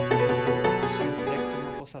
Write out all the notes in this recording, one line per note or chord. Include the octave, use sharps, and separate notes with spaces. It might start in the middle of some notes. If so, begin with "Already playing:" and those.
Already playing: B2 C#5
B2 A4
B4
B2
B2 B4
F#3 A4
B2 G#4
D4 F#4
B3
G#4
B3
B3